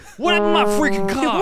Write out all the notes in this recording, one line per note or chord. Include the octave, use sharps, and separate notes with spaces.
G#3
G3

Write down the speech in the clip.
What happened to my freaking car?